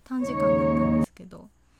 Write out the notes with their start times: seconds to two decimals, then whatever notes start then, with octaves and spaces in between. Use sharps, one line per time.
0.21 D#2 C#3 G#3 D#4 C#5